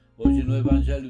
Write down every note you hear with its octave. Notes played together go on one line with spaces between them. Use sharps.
C2 C#4
A#2
D4
C2 C#4